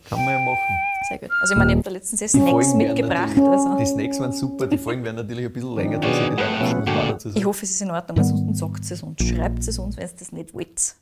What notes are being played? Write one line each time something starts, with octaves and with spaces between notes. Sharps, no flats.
G5
F6
D#1
C#4
C#4
D#3 F3 C4 D4
B2 F#3 F#4 G#4 C#5 D5
A2 B4 F#5
B2 F3 B3 C#4 E5
A#2 D3 A3 F#4 G5 A5
G#2 D#3 G3 B3
A#1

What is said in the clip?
Kann man ja machen. Sehr gut. Also ich meine, ich habe da letztens Die Snacks Folgen mitgebracht. Also Die Snacks waren super, die Folgen werden natürlich ein bisschen länger durch solche Lineups, muss man auch dazu sagen. ich hoffe, es ist in Ordnung. Ansonsten sagt es uns, schreibt es uns, wenn es das nicht wollt.